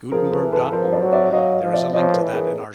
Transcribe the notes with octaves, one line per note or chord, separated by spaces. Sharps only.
F3 G#4 A#4
A4 B4
E3
A4 B4
F3 A#4 C5
C5 D5
F#3
D5 E5
F#3 D#5 F5
D#5 F5
F3
D5 E5
F3 C#5 D#5
A4 B4
E3
G#4 A#4